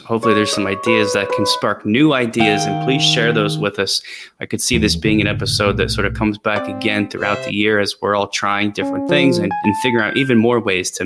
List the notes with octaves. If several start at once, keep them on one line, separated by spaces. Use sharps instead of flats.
C#5
D#5
B4
B4
D#3 F5 G5
D#2 E3 F3 A#3
F#1 A2 D3
B1 A2
C4 D5
C3 C5 E5
C#4
F3
G#5
A5
G6